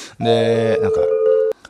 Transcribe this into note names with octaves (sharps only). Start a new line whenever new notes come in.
F5
D#5
A#4
A4
A4
C5
A4
C5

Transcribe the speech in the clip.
でなんか